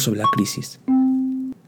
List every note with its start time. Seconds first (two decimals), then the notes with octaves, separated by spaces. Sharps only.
0.24 C#6
0.88 C4